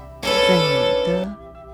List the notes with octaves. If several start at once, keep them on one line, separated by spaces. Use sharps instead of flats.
C#4 D4 A4 B4 C#5